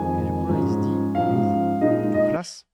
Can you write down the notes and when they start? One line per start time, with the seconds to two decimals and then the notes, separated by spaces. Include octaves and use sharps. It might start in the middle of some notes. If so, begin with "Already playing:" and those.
Already playing: F2 D#3 G#3 G#5
0.49 G#2 F3 C#4
1.15 G#2 F3 C#4 F5
1.81 A#2 G#3 D#4 D#5
2.14 D#5